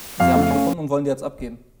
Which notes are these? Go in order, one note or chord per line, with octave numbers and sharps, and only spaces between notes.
F2 F5
A3
F5
C#4